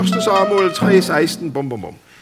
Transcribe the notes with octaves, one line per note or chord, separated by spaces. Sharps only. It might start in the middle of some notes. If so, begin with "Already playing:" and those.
Already playing: B2 F#3 A3 C4
E5
D#5
D#5
B2 F#3 A3 C4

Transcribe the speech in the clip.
1. Samuel 3:16, bum, bum, bum.